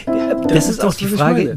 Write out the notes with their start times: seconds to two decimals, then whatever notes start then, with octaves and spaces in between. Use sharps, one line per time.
0.07 C4 E4
0.44 B3 D4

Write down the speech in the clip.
D- äh, Das, ist ist auch das, die ich Frage.